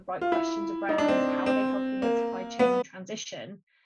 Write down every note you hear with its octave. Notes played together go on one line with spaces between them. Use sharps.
F4
E4
D#4
D4
C4
C4
A#3
B3